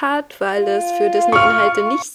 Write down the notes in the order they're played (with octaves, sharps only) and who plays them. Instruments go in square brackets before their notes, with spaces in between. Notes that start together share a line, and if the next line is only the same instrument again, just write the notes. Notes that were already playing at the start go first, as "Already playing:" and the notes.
[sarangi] F4
[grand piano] C#6 F6